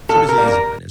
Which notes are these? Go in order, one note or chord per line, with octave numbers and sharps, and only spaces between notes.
A#2 A4
A#4
G3 A#3
A#4